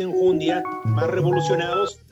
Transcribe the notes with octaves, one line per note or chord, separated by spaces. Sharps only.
F#4
D#4
F#5
C#6
A2
B4
D3
G#5
B4
E6